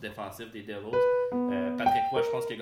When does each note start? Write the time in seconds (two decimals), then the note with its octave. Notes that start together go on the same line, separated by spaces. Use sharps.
0.93 B4
1.32 B3
1.86 G5
2.16 A#4